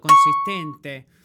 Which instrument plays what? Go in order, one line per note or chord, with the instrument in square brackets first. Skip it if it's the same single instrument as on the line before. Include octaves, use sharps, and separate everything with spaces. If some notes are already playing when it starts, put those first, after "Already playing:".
[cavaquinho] C#6